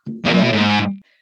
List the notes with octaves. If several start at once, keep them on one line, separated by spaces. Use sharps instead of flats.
E2
F#2
B2
G#2